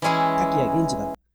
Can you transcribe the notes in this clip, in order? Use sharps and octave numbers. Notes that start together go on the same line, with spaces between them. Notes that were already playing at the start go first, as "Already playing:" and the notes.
E3 G#3 C#4 E4 G#4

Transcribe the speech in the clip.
滝谷源氏から、